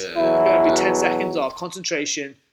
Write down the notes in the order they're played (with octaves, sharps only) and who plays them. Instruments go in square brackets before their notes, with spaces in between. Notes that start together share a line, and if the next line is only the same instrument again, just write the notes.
[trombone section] E2 B2 F#3 E4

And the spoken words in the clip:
Yeah, yeah. It's going to be yeah. ten seconds of concentration,